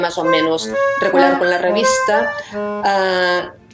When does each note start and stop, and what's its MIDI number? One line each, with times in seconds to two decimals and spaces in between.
0.24 0.45 72
0.58 0.73 45
0.73 1.09 73
1.15 1.36 61
1.43 1.58 91
1.67 1.79 56
1.82 2.07 72
2.13 2.39 74
2.52 2.81 56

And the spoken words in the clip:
más o menos regular con la revista, ah,